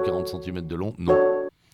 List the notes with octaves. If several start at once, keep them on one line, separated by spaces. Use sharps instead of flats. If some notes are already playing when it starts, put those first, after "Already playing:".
Already playing: F#4 A4 C#5
D4 F#4 A4 C#5